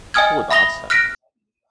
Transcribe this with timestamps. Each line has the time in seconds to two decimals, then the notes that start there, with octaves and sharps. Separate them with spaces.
0.14 D#5 G5 G#5 D#6 F6 G#6
0.50 E5 B5 D#6 A#6 F7 G7
0.90 F6 F#6 A#6 B6 D7